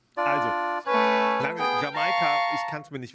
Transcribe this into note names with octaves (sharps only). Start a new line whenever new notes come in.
D4 F4 D5
A3 C#4 B4 C#5
B3 G#4 G5
F5 A5 A#5 C#6